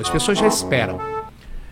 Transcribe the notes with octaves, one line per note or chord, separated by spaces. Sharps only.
F2 F#4 D#6
B3
D#3 E3 A3 C4
F#2
A4